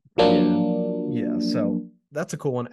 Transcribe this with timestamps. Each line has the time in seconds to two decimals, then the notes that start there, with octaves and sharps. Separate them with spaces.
0.18 F3 F#3 A#3 D4